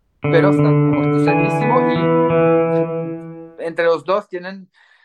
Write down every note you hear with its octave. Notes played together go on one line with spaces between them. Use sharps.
D3
D3
D3
E3 G#5
B3
E3
E3